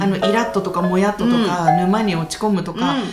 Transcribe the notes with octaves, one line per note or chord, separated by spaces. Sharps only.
A4 C#5 E5 A5
D5 D#5
D#5 F#5 G5